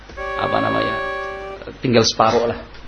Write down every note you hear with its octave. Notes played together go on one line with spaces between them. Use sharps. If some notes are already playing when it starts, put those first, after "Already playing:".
G4 C#5 D5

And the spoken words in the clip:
apa namanya tinggal separuh lah